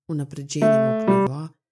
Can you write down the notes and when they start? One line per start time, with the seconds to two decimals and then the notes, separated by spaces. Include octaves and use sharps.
0.62 A3
1.07 G3